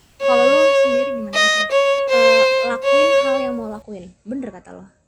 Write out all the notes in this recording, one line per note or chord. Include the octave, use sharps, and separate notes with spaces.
C#5
D#5
C#5
C5
C#5